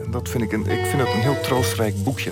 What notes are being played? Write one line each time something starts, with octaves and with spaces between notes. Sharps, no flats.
F#4
B4
E4
A#4